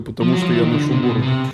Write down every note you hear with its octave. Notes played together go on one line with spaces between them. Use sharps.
F3
F#3
F3
E3
D#3
D3
C3
B2
C3